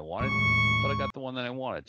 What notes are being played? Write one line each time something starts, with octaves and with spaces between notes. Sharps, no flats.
D#2 A2 G#3 C#6